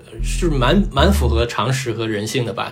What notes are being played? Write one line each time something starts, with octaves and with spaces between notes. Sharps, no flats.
E1
D2